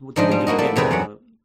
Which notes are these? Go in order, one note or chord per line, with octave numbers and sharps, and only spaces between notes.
G#2 F3 D4 C5 D#5
G3
A#3 E4 F#4 D#5
A4 D5 E5
E2 C3 G#4 B4 G5
F#2 C4 C#5 F#5